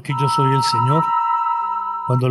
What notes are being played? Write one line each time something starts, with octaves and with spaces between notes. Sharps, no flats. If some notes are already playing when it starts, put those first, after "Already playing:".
A#5 B5 E6